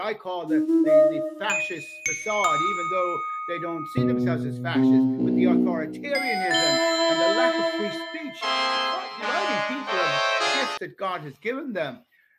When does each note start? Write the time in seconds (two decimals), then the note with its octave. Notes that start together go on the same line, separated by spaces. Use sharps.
0.49 D#4
0.67 E4
0.85 D#5
1.50 D#7
2.06 C#7
2.44 D#6
3.97 B2
4.74 C3
5.18 B1
6.15 F#5 C7
6.51 E4 A6 G7
8.42 A3 A#3 C4 G#4 E5 C6
9.21 G#3 D4
9.87 A4 C5 C#5 D#5 E5 G5
10.40 D4 F4 G#4